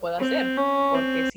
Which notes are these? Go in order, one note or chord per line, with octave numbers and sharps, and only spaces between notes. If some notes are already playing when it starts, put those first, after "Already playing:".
C4
C#4
C4